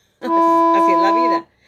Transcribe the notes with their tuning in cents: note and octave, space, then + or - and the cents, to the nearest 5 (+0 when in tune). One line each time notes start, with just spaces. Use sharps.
E4 +20